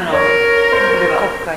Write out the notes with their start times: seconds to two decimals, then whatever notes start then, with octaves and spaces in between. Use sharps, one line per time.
0.12 A#4 C#5
0.72 C5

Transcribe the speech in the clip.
あのこれは